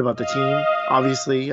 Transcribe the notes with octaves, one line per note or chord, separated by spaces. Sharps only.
D#5 F5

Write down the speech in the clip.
about the team. Obviously,